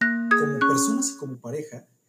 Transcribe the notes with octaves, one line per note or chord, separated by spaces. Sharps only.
A#3 F#6 A#6
G#4 D#6 G#6
C#4 C#6 F#6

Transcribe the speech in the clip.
como personas y como pareja